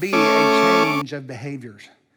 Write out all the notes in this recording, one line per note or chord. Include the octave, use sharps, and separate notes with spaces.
A3 C#4 D6